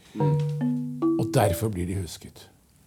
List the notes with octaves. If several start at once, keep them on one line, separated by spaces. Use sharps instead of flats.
D3
B3
E4
D5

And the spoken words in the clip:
Mm. Og derfor blir de husket.